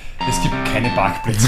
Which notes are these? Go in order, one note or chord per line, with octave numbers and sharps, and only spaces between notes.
F2 A#5
C3 G3
F2 A5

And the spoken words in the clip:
es gibt keine Parkplätze.